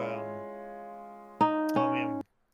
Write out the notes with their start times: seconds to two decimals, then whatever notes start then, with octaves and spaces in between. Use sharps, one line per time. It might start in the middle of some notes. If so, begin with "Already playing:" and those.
Already playing: G#3 C#4 E4 F4
1.41 D#4
1.76 C#4